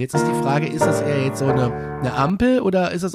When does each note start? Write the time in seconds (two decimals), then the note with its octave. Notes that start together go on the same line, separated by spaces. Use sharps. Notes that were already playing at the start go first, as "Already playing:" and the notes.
0.13 D#3 A#3 F4
0.81 A2 G3 D4 G4 A#4
1.48 D2 D3 A3